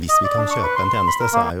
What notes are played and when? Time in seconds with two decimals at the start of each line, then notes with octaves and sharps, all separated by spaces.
0.09 D#5
0.24 D5
0.38 D4
0.50 C#6
0.63 B4
0.76 C6
0.93 C6
1.07 B5
1.20 A#4
1.33 A#3